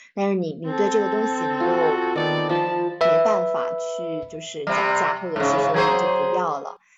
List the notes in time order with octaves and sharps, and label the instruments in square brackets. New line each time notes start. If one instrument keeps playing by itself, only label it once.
[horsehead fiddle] C4 A4
[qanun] F4 [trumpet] F#4
[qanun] D#3 B3 [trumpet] D5
[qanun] F3 B5 C6 [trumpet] A5
[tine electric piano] B4 E5
[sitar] C3 G3
G#2 C#3
F#3 G#4 C5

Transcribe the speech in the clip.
但是你你对这个东西你又没办法去就是讲价，或者是说你就不要了。